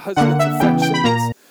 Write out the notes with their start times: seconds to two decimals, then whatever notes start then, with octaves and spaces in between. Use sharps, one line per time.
0.16 D3 A#3 F#5
0.39 E5
0.60 C#3 E3 B3 G5
0.82 G5
0.94 B5
1.04 A#2 A#3 A#5